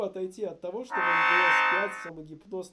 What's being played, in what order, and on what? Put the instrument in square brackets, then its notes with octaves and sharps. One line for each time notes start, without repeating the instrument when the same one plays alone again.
[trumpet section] C4 D#4 C#5 F#5 A5 A#5